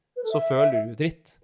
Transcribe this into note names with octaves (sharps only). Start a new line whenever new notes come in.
B4
A4
E5